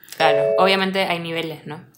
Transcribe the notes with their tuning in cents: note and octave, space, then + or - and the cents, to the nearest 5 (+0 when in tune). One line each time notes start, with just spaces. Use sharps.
A4 -30 C#5 +25 E5 +0